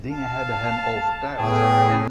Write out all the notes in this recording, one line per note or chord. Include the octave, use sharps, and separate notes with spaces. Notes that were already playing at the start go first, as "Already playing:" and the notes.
F5 A5
E2 A2 B3 G#4 G5